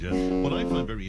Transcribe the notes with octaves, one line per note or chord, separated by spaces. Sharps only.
F#2
F#2
F2
F2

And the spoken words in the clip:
yeah. What I find very